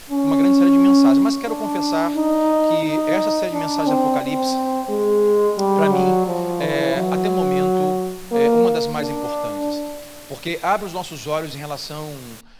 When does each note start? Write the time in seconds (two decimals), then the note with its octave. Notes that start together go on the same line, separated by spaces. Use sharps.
0.10 C#4
1.48 D4
2.16 D#4
2.84 D#4
3.53 D4
3.87 C4
4.21 C4
4.89 G#3
5.58 G3
5.92 F#3
6.27 F3
6.61 E3
6.95 F#3
8.32 A#3
8.99 D4